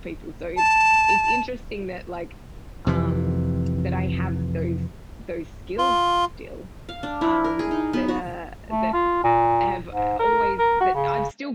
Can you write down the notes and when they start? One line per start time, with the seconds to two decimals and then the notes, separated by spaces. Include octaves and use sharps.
0.57 A5
2.87 F2 C3 E3
5.78 F4
6.89 F5
7.03 D4
7.21 E4
7.44 A#4
7.59 G#4
7.71 D#4
7.93 B3
8.08 F#4
8.70 A3
8.93 F4
9.24 A#2
9.92 G#2
10.19 A#4
10.59 A#4
10.80 F#4
10.95 C#3